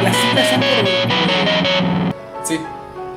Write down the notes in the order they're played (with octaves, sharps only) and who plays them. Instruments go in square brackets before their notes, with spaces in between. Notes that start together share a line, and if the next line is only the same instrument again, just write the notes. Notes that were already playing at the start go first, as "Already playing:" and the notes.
Already playing: [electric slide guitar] A#2 F#3
B4
D#5
C#5
C#5
E2 B2 F#3 B4
C#5
D#5
C#5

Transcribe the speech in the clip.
las siglas son por, por Sí,